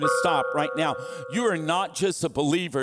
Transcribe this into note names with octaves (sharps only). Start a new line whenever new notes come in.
B4 C5 C#6 D#6 F6 F#6